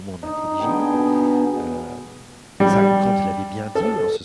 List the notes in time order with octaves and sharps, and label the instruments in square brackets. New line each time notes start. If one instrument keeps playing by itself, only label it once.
[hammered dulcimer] D#4
D3 B3 G#4 G5
B2
[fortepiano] G3
A4